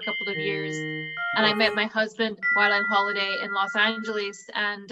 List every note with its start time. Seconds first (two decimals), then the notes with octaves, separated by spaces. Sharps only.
0.01 C7 F#7 G7
0.34 D#3 A#6
1.17 F5 F6
1.38 G#4 C#6
2.43 F6 B6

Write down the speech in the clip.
a couple of years and I met my husband while on holiday in Los Angeles. And